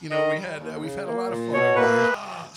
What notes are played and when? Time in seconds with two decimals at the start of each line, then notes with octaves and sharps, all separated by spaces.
0.11 D#3 D#5
0.34 G3
0.58 D#2
0.81 C#3
1.06 A#3
1.29 A#2
1.53 B2 C#5
1.76 A#3 B4